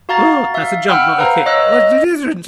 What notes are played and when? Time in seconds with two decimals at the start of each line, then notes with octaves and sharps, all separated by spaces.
0.09 F#4 F5 A#5 A6
0.54 E5 F5
0.88 F#5 G5 B5 E6 F6
1.18 B4 C5 F5 A#5
1.46 C#5 D#5 E6 F#6
1.72 D#5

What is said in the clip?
Oh, that's a jump, not a kick. What's the difference?